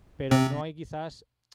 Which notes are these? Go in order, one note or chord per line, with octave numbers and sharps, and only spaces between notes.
C3 C4